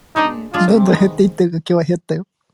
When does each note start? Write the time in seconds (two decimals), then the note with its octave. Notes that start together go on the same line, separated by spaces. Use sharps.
0.15 G#3 D4 D#4 G#4 D5
0.53 G#3 D4 F4 G#4 D5
0.92 C3 D#3 G#3 B3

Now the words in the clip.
うん、どんどん減っていってるが今日は減ったよ。